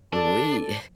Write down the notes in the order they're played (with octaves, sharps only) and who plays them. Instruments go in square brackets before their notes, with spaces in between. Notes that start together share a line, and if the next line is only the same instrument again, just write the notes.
[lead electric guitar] D4 [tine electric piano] A4 [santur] D5 A5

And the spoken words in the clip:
Oui,